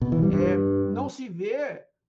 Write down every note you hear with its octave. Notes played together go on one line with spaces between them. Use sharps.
B2
E3
G3
G2